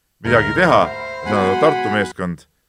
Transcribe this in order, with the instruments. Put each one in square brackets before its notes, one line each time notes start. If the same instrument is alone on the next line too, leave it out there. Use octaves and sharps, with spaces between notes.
[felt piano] D2 G#2 [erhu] A#4
[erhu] C5 [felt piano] E5 F#5 B5
[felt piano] G#3 B3 F#4 [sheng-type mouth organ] F#5 G#5 B5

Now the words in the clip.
midagi teha ja see on Tartu meeskond,